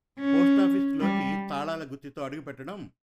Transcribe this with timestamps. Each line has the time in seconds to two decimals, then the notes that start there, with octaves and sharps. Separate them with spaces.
0.19 C#4
1.00 G3